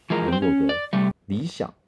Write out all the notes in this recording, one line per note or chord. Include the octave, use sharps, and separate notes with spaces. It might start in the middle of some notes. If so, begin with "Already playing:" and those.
E3 F3 G#3 A#4
C4 C5
C#4
D5
C3 G3 A3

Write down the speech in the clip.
拥有的理想